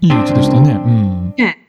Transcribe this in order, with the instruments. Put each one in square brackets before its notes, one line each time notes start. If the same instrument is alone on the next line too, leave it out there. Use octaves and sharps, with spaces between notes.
[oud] C4 D4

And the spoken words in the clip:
いいうちでしたね。うん。